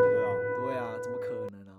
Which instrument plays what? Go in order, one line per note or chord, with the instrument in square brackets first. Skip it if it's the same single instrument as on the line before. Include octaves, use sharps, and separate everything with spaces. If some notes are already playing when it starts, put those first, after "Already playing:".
Already playing: [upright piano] B4